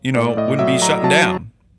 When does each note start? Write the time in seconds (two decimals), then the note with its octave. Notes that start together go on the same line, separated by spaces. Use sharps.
0.15 A2 D5
0.37 A2 D#5
0.59 F#3 E5
0.82 F#3 A#5
1.04 F#3 A5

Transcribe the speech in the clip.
you know, wouldn't be shutting down.